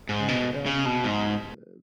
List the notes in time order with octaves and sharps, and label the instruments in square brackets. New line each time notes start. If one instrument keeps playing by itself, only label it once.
[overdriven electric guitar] G#2
B2
C#3
B2
G#2